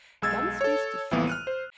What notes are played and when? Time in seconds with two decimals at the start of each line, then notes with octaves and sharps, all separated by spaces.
0.22 B1 G#3 E6 G#6 A6
0.61 A4 C#5
1.11 C2 F2 A2 E3 A#3 B3
1.27 F6 F#6 D#7
1.47 C5